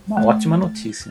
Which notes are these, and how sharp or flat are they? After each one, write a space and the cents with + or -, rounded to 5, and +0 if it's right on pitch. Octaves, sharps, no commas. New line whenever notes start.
A3 -35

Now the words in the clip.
Uma ótima notícia.